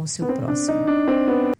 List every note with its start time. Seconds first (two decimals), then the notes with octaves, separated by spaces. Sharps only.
0.22 B3
0.29 C4
0.48 D4
0.68 D#4
0.87 D4
1.08 C4
1.28 B3